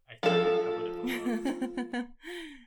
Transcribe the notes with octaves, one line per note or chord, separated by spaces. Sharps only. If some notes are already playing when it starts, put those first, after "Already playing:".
F3 A4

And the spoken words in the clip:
Ahí está, en japonés, por favor.